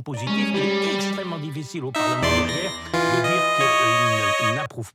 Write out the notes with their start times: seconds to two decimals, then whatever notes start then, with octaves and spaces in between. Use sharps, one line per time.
0.14 D5 A#5
0.27 G3 G#3 C#4 G#4
0.54 G3 G4 G#4
1.95 D#4 E5
2.22 E2 D5 C6
2.49 A#6
2.94 E3 F4
3.24 D#5
3.60 C#5 D#5